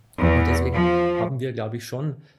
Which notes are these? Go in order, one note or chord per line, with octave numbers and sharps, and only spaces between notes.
E2
F3